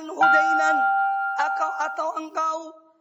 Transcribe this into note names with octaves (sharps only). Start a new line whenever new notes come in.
G5 F6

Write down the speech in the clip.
an hudainan atau atau engkau